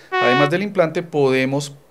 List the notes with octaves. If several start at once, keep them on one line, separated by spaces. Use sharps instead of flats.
F#4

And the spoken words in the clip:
además del implante, podemos